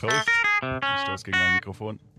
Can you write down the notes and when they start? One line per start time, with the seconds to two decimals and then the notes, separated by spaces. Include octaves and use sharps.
0.08 A3
0.28 A#4
0.44 G#4
0.62 C3
0.82 C#4
1.33 F#4